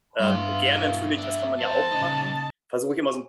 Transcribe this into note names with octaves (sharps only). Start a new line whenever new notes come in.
G2 B3 E5 F5 C6
B2 E4
A#3 D4 E5
F3 C4 C5 A5
A#2 C#3 D#4 D#5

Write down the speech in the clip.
Ähm, und gerne natürlich, das kann man ja auch machen, versuche ich immer so ein